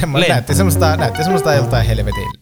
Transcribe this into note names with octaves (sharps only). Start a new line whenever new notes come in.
F#2
F#2
A#3
F#5
G4
A#2
A#1
B5